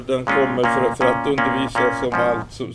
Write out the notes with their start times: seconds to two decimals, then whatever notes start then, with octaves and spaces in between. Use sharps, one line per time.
0.27 A#2 G#3 C#4 F4
0.64 A#2 A#3 C#4
1.01 A#2 A#3 C#4
1.38 A#2 A#3 C#4
1.75 A#2 A#3 C#4
2.12 G#2 F3 C#4